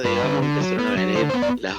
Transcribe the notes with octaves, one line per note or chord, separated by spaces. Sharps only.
G2 B4
D3
D3
F#3
B3
F#3
D3 C5
C5
B3
D5